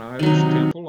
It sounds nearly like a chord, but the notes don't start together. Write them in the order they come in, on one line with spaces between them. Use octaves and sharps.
D#3 F#3 D#4 C3